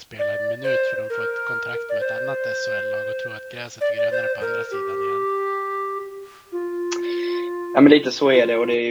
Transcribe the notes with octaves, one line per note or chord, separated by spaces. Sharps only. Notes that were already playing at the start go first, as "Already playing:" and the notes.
D5
C5
A#4
D5
C5
D5
D5
C5
A#4
G4
F4
F4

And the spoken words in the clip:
spela en minut för de får ett kontrakt med ett annat SHL-lag och tror att gräset är grönare på andra sidan igen. Ja, men lite så är det och det är